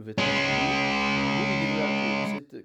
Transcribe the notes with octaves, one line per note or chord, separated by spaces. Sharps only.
G#3 C#4